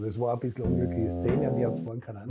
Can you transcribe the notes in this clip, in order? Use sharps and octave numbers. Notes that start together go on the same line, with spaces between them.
F2 F3
C#2 E3 B3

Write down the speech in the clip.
Das war ein bisschen unglückliche Szene und ich habe es vorhin keine Ahnung.